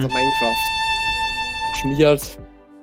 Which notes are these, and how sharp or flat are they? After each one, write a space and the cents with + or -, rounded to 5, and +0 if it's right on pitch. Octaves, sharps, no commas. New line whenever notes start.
A5 +15